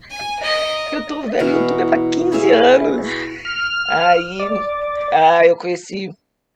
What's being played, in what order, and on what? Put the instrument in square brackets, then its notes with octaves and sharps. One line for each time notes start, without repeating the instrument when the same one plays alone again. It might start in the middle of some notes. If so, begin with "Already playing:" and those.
[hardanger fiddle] G#5
A#4 D#5
[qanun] B2 E3 A#4
E4 G#4 E5 F5
[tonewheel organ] F6
D5